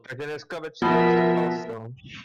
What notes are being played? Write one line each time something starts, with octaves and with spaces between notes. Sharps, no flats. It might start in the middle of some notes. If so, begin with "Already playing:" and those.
B2 F3 B3 F4 A#4 E5 B5